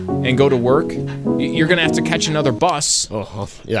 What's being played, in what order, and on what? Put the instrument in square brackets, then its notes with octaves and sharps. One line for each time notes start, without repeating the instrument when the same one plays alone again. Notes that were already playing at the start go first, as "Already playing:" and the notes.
Already playing: [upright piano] F#2
C#3 F#3 C#4 F#4
F#3
B3 E4 G#4
C#3
G#3 B3 E4
E3
A#3 D#4 F#4
G#3
D#4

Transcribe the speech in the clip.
and go to work? You're going to have to catch another bus Oh, yeah.